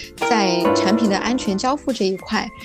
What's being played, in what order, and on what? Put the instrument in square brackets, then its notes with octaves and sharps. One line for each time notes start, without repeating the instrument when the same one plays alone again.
[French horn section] E4 [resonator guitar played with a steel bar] A#4 G5 A#5
[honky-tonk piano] G#2 D4 F4 [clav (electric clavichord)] B4 C#5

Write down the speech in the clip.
在产品的安全交付这一块